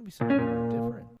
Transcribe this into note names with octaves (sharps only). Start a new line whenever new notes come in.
A#2
C#4
A#2